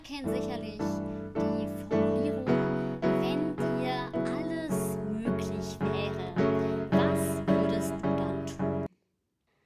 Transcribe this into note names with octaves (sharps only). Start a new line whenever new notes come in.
G2 E3 A3 D4 A4
G2 E3 A3 D4 A4
G2 E3 A3 D4 A4
G2 E3 A3 D4 A4
C#3 F#3 B3 E4
C#3 F#3 B3 E4
C#3 F#3 B3 E4
C#3 F#3 B3 E4
F#2 C#3 F#3 A3 C#4
F#2 C#3 F#3 A3 C#4
F#2 C#3 F#3 A3 C#4
F#2 C#3 F#3 A3 C#4
F#2 C#3 G3 C#4 E4
F#2 C#3 G3 C#4 E4
F#2 C#3 G3 C#4 E4
F#2 C#3 G3 C#4 E4